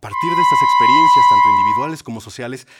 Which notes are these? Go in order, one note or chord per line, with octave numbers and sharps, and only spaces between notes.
B5 C6